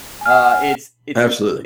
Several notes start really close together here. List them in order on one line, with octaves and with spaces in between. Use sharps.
G#5 F6 F#5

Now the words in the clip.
Uh, it's it's Absolutely.